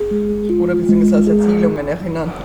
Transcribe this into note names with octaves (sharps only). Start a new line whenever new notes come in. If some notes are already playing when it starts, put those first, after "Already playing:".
Already playing: G#4
G#3
F4
G#3
G#4